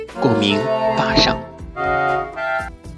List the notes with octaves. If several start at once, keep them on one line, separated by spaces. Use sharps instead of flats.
F#3 A#3 F4
C3 A3 A4 A#5
C#3 F#4 D#5 F5
E5 F5 G5 A5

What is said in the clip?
故名坝上。